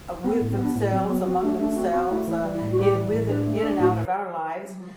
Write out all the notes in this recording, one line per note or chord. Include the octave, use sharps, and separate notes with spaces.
B3 C4
A2
C4
B3 D4
A2
F#3 C4
F#3 B3
C4 F#4
A3 D4
A3 D4
D4
C4 F#4
C4 F#4
A3 E4
E3 E4
G3
E4
A2
F#4
G3 G4
E3
A2
D4 B4
A3
A4
D4
A2 F#4